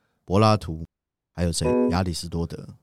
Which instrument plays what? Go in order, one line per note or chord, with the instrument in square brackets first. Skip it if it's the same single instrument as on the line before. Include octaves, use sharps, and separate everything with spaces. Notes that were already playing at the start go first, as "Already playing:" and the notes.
[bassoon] B2 [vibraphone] B3 G#4